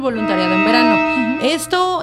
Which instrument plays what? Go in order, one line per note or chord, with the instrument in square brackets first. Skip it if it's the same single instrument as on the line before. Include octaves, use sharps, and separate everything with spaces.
[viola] D#4 E5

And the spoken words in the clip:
voluntariado en verano. Esto